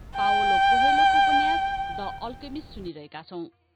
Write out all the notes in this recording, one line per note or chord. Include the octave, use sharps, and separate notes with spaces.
G5